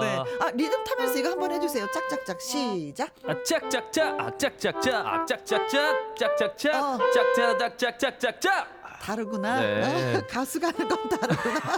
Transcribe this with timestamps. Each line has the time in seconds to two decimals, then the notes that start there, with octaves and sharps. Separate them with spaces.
0.24 B4
0.62 A4
0.99 C4 B4
1.37 D4
1.75 C5
2.49 B3
3.24 C4 B4
3.62 C4 A4
4.00 D4 G4
4.74 E4 G4
5.12 E4
5.49 G4 A4
5.87 C5
6.25 D5
6.99 B4 C5
9.25 C5
9.62 B4
9.99 C5
10.75 A4